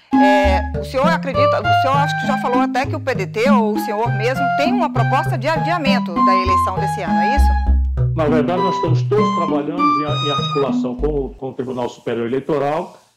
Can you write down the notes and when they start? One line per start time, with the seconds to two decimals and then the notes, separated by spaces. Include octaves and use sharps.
0.13 C4 G#5
0.44 D2
0.74 D3
1.04 F3
1.34 G#2 D5
1.64 G#2 F5
1.94 D#3 G5
2.24 G#3
2.54 C4
2.84 G#2
3.15 D#3
3.46 G#3
3.76 D#4 G#5
4.06 C3 G5
4.35 F3 F5
4.66 B3
4.96 C3 G5
5.26 C3
5.56 D#3 G#5
5.86 G3 B5
6.16 B3 C6
6.46 F2 C6
6.77 D#3 G#5
7.08 G#3 G#5
7.37 C2
7.67 C2
7.97 B2
8.28 B3
8.57 G4 B5
8.87 B2
9.18 G3 C6
9.48 D4
9.78 D4 D6
10.08 C3 D#6
10.38 D#3
10.68 B3
10.99 G1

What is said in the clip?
É, o senhor acredita, o senhor acho que já falou até que o PDT ou o senhor mesmo tem uma proposta de adiamento da eleição desse ano, é isso? Na verdade, nós estamos todos trabalhando em articulação com, com o Tribunal Superior Eleitoral